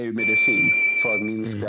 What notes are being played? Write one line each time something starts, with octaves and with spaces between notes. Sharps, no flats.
D7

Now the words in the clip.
är ju medicin för att minska